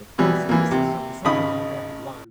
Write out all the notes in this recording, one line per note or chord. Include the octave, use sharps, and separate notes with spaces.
B2 E3 G3
E3 A#3
C3
G#1 C#3 D#4 B5 D#6